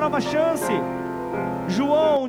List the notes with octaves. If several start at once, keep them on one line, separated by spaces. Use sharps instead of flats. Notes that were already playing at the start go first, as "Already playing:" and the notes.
Already playing: C3 F3 G#3 D#5
D5
C3 F3 G#3 C5
C3 F3 G#3
G#3